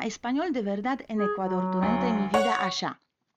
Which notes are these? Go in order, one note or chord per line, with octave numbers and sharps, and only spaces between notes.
G#4
F#3
D2
C#5 F#5 C#6